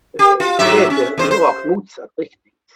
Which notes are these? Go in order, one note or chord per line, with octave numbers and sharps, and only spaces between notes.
G4
F4
G#2 F#3 E5
C#4
E2 C5
C5